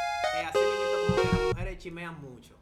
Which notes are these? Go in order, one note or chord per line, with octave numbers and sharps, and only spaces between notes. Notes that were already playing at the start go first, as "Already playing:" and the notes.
Already playing: F5 G#5
D#5 F#5
G#4 C5
F#4 A#4